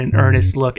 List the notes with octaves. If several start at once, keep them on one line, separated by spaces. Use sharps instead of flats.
G#2
G2
F#2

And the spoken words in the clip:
an earnest look